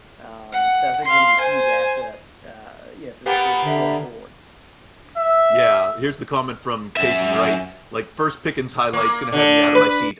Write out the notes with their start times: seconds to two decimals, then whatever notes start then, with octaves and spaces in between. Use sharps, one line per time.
0.52 F#5
1.04 F5 C6
1.39 C5 G#5
3.26 A#3 B3 G4 F#5
3.64 D3 E5
5.17 E5
6.97 F#2 E5
8.93 A#3
9.33 D3
9.75 B4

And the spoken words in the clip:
um, that I think are going to be a huge asset, uh, you know, for the Steelers going forward. Yeah, here's the comment from Case and Wright. Like first Pickens highlight's going to have me out of my seat.